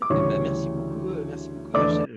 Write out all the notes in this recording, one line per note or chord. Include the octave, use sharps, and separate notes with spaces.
D6
D2 C#3 E3 G3 C#5 C#6
E2 D3 A3 D5 D6